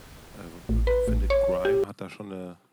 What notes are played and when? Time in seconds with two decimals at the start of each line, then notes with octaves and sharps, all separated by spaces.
0.69 A1
0.87 B4
1.08 A1
1.30 C#5
1.65 G4